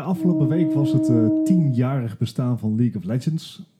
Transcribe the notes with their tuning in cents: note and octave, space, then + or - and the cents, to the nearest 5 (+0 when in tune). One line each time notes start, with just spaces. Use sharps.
D#4 +20